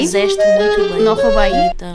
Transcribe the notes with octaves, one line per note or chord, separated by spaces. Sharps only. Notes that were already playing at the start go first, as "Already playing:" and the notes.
G4
D#5
G#4
G4
A4
C#5
F5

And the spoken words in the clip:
Fizeste muito bem. Não roubei. Rita.